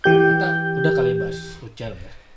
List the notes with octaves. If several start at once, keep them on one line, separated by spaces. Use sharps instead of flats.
E3 G4 G6